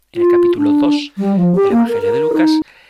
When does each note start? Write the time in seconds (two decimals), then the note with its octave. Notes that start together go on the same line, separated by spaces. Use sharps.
0.16 F4
0.57 D4
1.18 G3
1.36 F3
1.55 G4
1.72 A#3
1.89 A#4
2.02 A#4
2.33 D#4